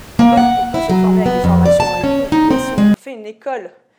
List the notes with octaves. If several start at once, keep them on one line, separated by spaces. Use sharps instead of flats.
A#3
F#5
E4
F#3
B3
F2
D5
A5
C#4
D#4
C4
G#3